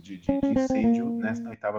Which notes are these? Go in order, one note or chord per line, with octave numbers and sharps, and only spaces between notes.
C#4
C#4
C4
C4
A#3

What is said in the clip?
de, de, de, incêndio nessa oitava